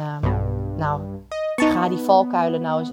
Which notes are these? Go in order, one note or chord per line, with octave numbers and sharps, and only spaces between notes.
B1 G2 B2
D#5
B3 D#4 A5 C#6